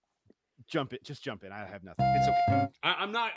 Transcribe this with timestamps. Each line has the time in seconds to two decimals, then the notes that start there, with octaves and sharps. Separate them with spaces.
1.99 C2 F5
2.48 G#2 C3 C#4